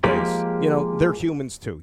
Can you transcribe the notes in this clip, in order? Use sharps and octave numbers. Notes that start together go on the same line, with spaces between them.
F3 G#3 A#3 G4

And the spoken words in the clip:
days. You know, they're humans too.